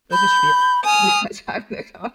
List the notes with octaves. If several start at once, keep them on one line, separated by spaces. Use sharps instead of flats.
B5 G6
G#5 D#6 F6